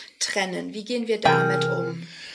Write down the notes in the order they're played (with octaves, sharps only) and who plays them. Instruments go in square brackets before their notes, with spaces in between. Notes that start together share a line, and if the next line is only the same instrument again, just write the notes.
[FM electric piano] C3 E3 [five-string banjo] G#4 G5 [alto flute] A#4